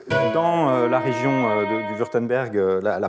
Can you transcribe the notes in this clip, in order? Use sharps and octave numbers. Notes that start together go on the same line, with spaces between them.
E4 B4 C#5
D#4